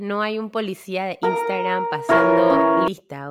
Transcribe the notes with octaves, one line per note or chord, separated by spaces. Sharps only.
A#4 A#5
E3 A#4 B4 C#5
C#4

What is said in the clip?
no hay un policía de Instagram pasando lista,